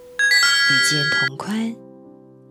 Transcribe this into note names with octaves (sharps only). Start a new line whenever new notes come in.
G#6
B6
F6